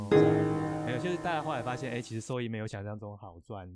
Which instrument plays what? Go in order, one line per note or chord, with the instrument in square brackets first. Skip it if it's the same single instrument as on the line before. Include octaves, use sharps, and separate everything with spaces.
[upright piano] A1 D#3 [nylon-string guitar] G#4